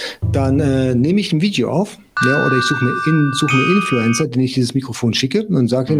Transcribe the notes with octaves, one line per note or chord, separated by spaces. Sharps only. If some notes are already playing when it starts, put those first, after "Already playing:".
F2 A2 E3
D6 F#6 G6
D#6 C#7 D#7 G7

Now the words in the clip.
dann äh, nehme ich ein Video auf ja, oder ich suche mir, in, suche mir Influencer, den ich dieses Mikrofon schicke und sage, mhm.